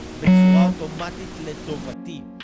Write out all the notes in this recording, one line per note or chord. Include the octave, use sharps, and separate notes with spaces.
F#3